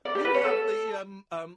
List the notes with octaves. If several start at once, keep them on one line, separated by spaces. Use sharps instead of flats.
D5
G4
B4
C#5
A4